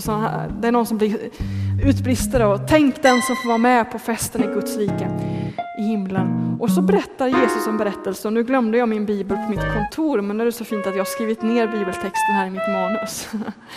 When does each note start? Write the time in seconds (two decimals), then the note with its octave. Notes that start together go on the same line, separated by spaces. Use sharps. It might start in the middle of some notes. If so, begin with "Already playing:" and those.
0.05 D#3
0.49 G3
1.40 G2
1.83 G2
2.19 G#3
2.35 C3
3.05 C6 B6
4.39 B3 C#4 A4 A#4 C#5
4.88 C#2 A2 F3 D#4 G#4
5.59 F5
6.17 B2 F3 A#3 D#4
6.68 F#3
7.32 D#4 F4 F#4 G#4
9.30 A3 G#4
9.56 G#1 D#3 D#4 C#5 D5 G6
9.77 G#5
10.71 C#5
11.39 F4
12.14 A5
12.58 E5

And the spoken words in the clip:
så, det är någon som blir utbrister och tänk den som får vara med på festen i Guds rike i himlen. Och så berättar Jesus en berättelse, och nu glömde jag min bibel på mitt kontor, men nu är det så fint att jag har skrivit ner bibeltexten här i mitt manus.